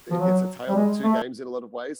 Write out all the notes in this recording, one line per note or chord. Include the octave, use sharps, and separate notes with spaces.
F3
F#3
G3
G#3
A3